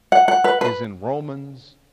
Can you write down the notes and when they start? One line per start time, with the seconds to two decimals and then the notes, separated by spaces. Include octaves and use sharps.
0.12 F#5
0.28 F#5
0.44 B4
0.61 B4